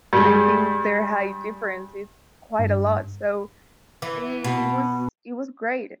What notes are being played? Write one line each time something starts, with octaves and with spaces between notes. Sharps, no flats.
G2 G3 G#3
G2
E3
B2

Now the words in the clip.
I think their height difference is quite a lot. So it, it was it was great.